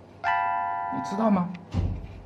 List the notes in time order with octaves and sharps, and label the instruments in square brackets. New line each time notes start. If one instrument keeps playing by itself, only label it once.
[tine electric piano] F5 G5 A5 B5